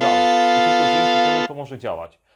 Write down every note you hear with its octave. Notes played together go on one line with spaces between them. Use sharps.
B3 F4 A4 F5